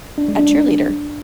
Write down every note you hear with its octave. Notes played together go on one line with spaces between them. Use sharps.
D4
G#3
D4